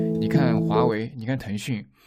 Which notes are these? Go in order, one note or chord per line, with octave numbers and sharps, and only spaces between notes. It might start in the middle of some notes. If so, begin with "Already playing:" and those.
Already playing: E3 A3
E3
A4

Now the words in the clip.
你看华为，你看腾讯，